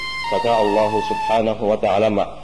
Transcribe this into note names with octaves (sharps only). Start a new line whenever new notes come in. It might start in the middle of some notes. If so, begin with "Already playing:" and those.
Already playing: C6
A#5
A5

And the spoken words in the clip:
ka taa subhanahu wa ta'ala ma